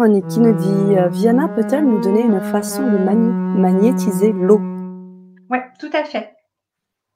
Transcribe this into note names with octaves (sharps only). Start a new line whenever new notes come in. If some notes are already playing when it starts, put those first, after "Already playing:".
E3
F#3
G#3
A#3
G#3
G#3
F#3
F#3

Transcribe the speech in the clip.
qui nous dit Viana peut-elle nous donner une façon de magnétiser l'eau? Oui, tout à fait.